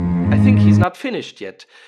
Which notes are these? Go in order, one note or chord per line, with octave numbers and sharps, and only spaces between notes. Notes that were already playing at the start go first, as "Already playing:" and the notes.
Already playing: F2
G#2